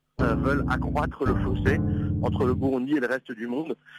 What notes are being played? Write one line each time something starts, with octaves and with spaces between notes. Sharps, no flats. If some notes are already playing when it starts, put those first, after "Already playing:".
B1 E2 C#3
D#1 A1 G2
E1 F2 G#2 D3